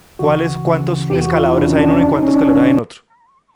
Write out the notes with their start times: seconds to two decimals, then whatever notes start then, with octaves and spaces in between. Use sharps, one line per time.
0.19 D2 C#3 E3 F#4
0.65 D2 C#3 E3
1.10 E2 C3 E3 G4
1.21 F#4
1.33 F4
1.44 E4
1.55 E2 C3 E3 D4
1.67 C#4
1.78 D4
1.90 C#4
2.01 G#1 F#2 D3 D4
2.12 D#4
2.23 C#4
2.35 D4
2.46 G#1 F#2 D3 C#4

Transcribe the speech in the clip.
¿cuáles, ¿cuántos escaladores hay en uno y cuántos escaladores hay en otro?